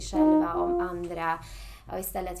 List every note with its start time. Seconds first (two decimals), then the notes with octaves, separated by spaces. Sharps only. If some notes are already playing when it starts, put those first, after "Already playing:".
0.15 D#4
0.55 F4